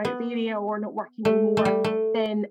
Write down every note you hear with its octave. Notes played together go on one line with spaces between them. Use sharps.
B3
A3
A3
G3
A3